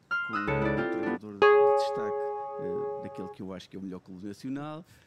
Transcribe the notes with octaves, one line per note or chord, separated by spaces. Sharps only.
C6 F6
D#6 E6 F#6 A#6
C#2 A4 A5 C#7
E4 D5
C4 F4 G4
B3 D4
G#4 C#5